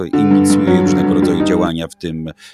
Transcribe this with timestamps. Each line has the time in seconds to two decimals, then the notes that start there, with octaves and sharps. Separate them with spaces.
0.13 D3
0.31 G2
0.50 G2
0.67 F#3
0.86 D3
1.03 G2
1.22 G3
1.40 D#4